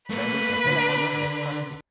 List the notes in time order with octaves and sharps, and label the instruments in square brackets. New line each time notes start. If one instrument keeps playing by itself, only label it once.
[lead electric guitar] A3 A#3 [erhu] B4
[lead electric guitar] D3